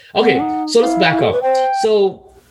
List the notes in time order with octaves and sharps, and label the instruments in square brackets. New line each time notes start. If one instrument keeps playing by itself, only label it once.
[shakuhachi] B3 [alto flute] F#5
[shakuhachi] C4
D#4
[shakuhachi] E4 [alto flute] F5
[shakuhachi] E4
A4
B4
[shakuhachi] C5 [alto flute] G5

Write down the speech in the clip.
Okay, so let's back up. So